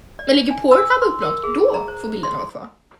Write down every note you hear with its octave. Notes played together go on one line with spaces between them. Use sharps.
D5
G#5
E6
C6
A#4
G#4
A#5
C5
C6